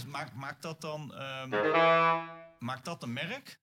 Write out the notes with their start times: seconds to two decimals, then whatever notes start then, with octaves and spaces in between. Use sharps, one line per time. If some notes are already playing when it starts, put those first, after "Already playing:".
1.51 G#2
1.62 D#3
1.73 E3